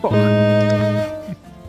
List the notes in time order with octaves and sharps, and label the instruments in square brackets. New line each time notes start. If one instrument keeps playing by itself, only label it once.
[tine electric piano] A2 G#3 [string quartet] D#4